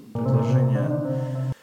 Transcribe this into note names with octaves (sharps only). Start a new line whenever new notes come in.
A#2
C3
A#2
C3
D3
D#3
D3
C3
C3